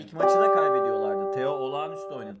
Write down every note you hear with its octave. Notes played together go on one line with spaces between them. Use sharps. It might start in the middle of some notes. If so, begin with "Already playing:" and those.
G4 D5